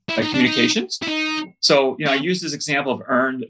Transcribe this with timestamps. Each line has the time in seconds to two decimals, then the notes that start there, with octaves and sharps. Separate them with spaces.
0.09 E4
0.22 D#4
0.34 D4
0.46 D#4
1.02 E4
1.07 D#4
2.06 C#4